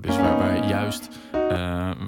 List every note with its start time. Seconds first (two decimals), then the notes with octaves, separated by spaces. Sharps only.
0.08 A#3 C#4
0.19 C#4
0.24 B3 D#4
1.34 D#4 F#4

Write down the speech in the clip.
Dus waar, waar juist. eh,